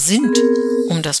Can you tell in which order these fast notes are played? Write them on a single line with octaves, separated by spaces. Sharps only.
B3 G#4 C4 A#4